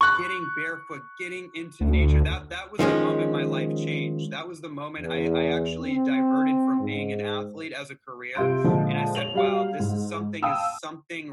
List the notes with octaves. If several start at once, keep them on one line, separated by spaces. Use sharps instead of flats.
C#6 F#6
D2
D#3 F3 G#3 C#4
E2
C4
G#2
C3 F4 C6 G6 D7
A#2 D3 F3 G#3
C#5 F7 F#7
F#3 G3 G4 F5
G#2
F5 G5 A5 D#6 E6